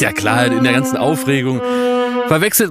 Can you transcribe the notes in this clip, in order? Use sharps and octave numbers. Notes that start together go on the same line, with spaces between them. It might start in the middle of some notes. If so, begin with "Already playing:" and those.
Already playing: D#4
C4
B3